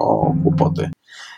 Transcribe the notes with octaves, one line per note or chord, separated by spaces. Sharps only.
F#2 D#3 F3 C4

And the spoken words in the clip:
o kłopoty.